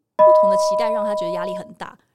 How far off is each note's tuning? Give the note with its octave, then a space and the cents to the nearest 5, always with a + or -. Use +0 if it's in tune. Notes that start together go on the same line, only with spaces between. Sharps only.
D#5 +0 B5 +0